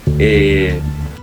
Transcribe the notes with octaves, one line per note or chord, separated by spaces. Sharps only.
D2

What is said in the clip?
eh,